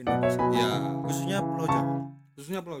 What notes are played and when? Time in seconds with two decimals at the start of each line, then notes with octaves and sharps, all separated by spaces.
0.07 B2 F#3 D5 F#5
0.23 C#5 E5
0.39 B2 G#5 B5
0.43 F#3
0.55 G#5 B5
0.71 C#3 E3
1.04 C#3 E3
1.36 C#3 E3
1.68 C#3 E3 A5 C#6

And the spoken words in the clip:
Indonesia. Iya. Khususnya Pulau Jawa, Pak. Khususnya Pulau